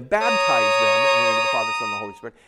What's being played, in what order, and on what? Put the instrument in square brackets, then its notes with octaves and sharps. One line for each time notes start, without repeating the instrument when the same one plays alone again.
[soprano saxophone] C#5 [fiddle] A#5 D#6